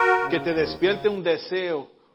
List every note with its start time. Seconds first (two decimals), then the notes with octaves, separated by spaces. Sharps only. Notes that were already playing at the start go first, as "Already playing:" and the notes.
Already playing: F#4 A#4
0.20 C#3
0.51 D#2
0.81 C#3